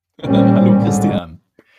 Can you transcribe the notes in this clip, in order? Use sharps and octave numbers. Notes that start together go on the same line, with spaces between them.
A1 A#2 G3 C4 C#4
G#2 D3